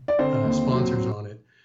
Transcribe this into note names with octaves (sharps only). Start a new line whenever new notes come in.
D5
D3 C4 C5
D#2
F#3